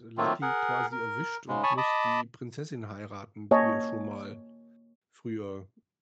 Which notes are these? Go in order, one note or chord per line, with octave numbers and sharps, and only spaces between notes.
D#3 F#3 A3 A#3 C4 F4
G#4 A#4 F#5
A#4
G#2 C#3 G#3
C#5 G#5 A5 B5 C#6 D#6
D#5 A5 B5 D6 D#6
A#3 C#5 D#5 G#5 A5